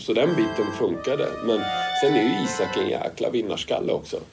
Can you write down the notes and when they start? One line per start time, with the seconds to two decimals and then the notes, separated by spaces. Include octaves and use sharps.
0.21 A3 E4 G4 C5 G6
0.93 D5 D#5
1.54 F3 D#5 F5 F#5 A6
1.99 A4 B5
2.44 C5 F#5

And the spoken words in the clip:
Så den biten funkade. Men sen är ju Isak en jäkla vinnarskalle också.